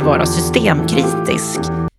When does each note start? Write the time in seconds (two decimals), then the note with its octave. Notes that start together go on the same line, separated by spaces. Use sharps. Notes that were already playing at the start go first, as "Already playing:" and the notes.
0.01 E2 D3 F3 G4
0.78 A2 E3 A4
0.93 F4
1.03 G4
1.29 A4
1.55 E2 E3 G4